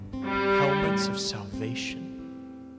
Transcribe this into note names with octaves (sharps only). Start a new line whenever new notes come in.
G3